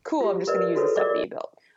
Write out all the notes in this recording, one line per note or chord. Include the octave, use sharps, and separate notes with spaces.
F4 G4
A#4 B4 D5 D#5
F4 F#4 G#4 A4 B4 C#5
A#4 D5 D#5 D6